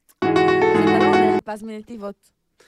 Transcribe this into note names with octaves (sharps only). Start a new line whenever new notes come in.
G#2 E3 G#3 F#4
F#4
F#4
A4
G#2 E3 G#3 G#4
F#4
F#4
F#4